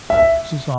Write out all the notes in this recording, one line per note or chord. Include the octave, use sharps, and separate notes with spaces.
E5